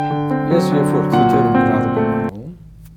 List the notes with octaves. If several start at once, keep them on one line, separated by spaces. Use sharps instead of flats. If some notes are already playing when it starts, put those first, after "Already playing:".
Already playing: D3 G5
D3
C4
F#3
D3
F#3
A#2 F#5
A#2
C4
A#2
A3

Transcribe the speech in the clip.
Ես երբ որ Twitter-ում գրառում եմ անում,